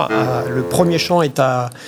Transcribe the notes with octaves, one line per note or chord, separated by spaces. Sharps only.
A2
F2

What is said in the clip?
Ah, Le premier champ est à,